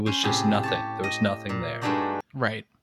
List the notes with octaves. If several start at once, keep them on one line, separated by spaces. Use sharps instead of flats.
C#4 C5
A2 C3 G4 G#4
G4 C#5 A5
D#5
A#2
G2 G#3 A3 D4 D#4 F#4